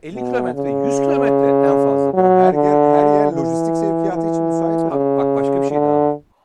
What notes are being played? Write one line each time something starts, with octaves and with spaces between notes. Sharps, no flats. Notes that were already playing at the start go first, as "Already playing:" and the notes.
B2
C#3
F#3
D3
E3
E3
C#3
D3